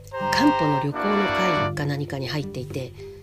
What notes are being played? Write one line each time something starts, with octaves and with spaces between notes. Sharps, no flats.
G4 C5 A#5
A#3 D4 E4 F#4 D5